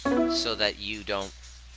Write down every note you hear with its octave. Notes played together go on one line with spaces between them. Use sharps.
C#4
B3
E4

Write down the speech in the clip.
so that you don't